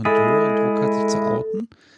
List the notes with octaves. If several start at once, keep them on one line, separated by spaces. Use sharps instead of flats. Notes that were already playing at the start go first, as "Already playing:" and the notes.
G#3 E4 G#4 A4